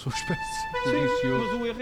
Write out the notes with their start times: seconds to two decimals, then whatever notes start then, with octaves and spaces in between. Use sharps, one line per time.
0.13 A5
0.73 B4